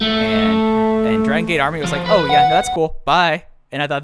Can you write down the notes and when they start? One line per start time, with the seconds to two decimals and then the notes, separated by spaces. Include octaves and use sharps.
0.01 A3
1.84 F3
2.06 B4
2.29 F#5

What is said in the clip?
and and Dragon Gate Army was like, "Oh yeah, no, that's cool, bye." And I thought